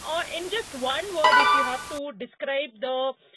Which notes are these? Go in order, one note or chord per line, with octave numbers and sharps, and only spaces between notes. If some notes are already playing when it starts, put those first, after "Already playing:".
B5
F#6
D6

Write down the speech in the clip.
in just one word, if you have to describe the